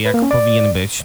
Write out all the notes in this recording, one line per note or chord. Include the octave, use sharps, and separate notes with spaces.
B4
A#3
C#4
D5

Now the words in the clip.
jak powinien być,